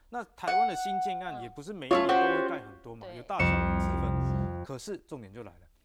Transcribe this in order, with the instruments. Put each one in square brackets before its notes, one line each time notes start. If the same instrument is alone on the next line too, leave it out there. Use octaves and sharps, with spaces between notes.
[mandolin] F#5
[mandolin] A3 B3 C#5 [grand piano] C#4 F4
[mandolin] F#4 G4 C5
[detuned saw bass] C2 [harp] F2 C#7 E7